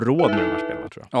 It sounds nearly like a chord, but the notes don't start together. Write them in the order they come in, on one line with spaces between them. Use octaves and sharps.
B4 D#4 E5 E4 A4